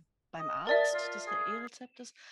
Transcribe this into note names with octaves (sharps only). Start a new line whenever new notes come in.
D#5
A#4 D5 E5 A5
F4
G#4